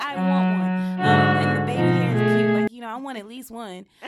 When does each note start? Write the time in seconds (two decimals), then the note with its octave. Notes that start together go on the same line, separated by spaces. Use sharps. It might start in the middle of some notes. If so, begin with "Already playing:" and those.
0.13 F#3
0.99 G#2 D3 F#4
1.75 B2 F3 D#4
2.15 A3 G#4